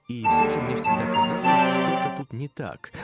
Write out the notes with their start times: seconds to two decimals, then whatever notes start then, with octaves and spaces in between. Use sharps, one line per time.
0.24 D#2 D3 G3 A5
0.84 D#2 D#3 F#3 A5
1.15 A#5
1.43 C3 F#3 C4 G4 D5 A5